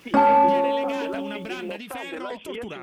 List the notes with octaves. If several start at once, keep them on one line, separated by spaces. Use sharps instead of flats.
C#4 A5